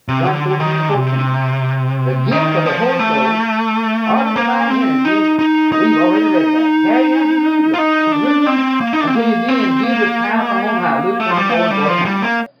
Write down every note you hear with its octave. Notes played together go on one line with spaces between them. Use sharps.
C3
D3
D#3
D3
C3
D#3
F3
A3
A#3
C4
D#4
D#4
D#4
F4
D#4
D4
C4
A#3
D#4
D4
C4
A#3
C4
A#3
A3
F3
G3
A#3
A3
G3
F3
G3
A#3